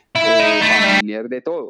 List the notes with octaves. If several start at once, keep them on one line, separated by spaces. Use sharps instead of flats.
E4
D#4
A3
G3